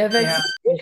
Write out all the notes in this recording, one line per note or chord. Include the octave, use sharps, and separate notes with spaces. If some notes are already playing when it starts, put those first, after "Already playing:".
G6